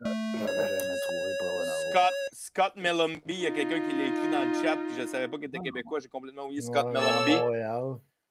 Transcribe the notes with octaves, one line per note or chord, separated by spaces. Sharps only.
A3
C#5
D#4 F4
A4 C#5 D5 E6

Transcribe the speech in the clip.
J'aurais jamais trouvé Provenavo. Scott, Scott Mellumby, il y a quelqu'un qui l'a écrit dans le chat, puis je ne savais pas qu'il était québécois. J'ai complètement oublié Scott Ouais, Mellumby. Montréal.